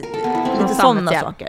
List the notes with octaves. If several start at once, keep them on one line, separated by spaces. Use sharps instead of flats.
A#4
A4
B3
E4
C4